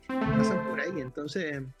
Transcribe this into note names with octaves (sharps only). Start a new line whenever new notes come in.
C4
A3
C5